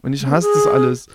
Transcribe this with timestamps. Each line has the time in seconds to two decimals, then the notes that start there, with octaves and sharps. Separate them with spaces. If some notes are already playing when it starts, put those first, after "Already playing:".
0.20 G#3
0.25 C#4
0.30 B3
0.35 G4
0.41 G#4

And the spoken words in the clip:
und ich hasse das alles.